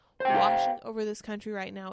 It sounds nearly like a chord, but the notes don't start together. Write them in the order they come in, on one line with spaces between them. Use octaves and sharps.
C5 G5 G4 F5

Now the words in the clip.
washing over this country right now.